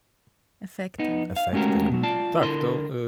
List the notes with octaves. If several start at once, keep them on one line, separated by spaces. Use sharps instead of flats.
B3 D#4
F5
G#3 A3 C#4 F#4 G4 A#4
B2 F#3
F4 D5 A5
D3 E4 A#4 C6